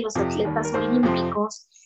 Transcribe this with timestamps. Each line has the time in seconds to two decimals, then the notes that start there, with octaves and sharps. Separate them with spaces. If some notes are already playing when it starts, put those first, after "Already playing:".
0.15 F2 C3 F3
0.45 D#2 D#3 G3
0.65 A#4
0.74 D#2 D#3 A#3 C5
1.03 F2 C3 F3 C4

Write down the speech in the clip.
los atletas olímpicos.